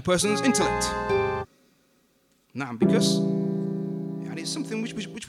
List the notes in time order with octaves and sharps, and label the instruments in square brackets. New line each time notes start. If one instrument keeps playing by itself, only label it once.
[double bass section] B2 F3 C#4 [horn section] G#4
[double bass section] B1 [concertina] G#3 C5 A5
[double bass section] F2 A2 C#3 [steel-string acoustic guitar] G4 G5
[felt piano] C#3 E3 G3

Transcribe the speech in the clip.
a person's intellect نعم because and it's something which, which, which